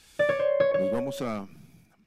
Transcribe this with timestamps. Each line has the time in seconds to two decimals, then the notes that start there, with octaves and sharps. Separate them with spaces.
0.19 D5
0.29 C#5
0.39 C5
0.60 C#5
0.74 C#5